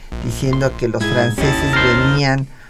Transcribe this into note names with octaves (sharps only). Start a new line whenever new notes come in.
A#1
C6
G#2 E4 G#4 G#6
G1 D#2 C#4 E4 G4 D#5 A5
A#4 C5